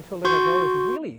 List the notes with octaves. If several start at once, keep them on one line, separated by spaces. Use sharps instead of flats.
F#4 C6 C#6 G6